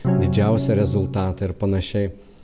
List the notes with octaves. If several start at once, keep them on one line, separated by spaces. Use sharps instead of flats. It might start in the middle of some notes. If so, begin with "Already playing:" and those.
C3 F#3 C#4